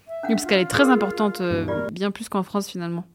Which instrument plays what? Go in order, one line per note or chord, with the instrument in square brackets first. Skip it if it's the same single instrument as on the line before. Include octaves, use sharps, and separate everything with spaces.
[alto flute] E5
[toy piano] C#4 D4 F#5
[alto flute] F4
[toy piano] G#4 A#4
[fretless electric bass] G2 B2 E3
[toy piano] F4 G4 D5 [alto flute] A#4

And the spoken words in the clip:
Oui, parce qu'elle est très importante, bien plus qu'en France finalement.